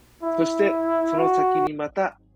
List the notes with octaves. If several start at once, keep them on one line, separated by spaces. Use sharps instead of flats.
E4
F#4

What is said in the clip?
そして、その先にまた